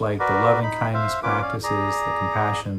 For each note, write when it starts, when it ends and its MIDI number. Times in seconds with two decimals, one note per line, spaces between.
0.20 0.60 66
0.20 0.60 70
0.20 0.60 71
0.20 0.60 74
0.63 0.88 63
0.63 0.88 83
0.94 1.20 72
0.94 1.20 76
0.94 1.20 77
1.23 1.42 58
1.23 1.42 61
1.23 1.42 65
1.23 1.42 71
1.23 1.42 86
1.42 1.56 61
1.42 1.56 74
1.42 1.56 77
1.63 2.60 68
1.63 2.60 74
1.63 2.60 82